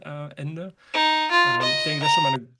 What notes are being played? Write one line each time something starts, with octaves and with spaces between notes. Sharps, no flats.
D#4
F4
D#5
A#5